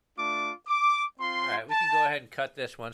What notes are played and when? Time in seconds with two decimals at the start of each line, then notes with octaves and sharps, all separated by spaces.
0.17 A3 D4 F4 D6
0.68 D6
1.19 C4 F4 C6
1.70 A5